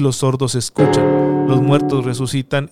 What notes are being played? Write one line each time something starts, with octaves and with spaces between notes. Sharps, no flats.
D3 F#3 C4 G#4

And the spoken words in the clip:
los sordos escuchan, los muertos resucitan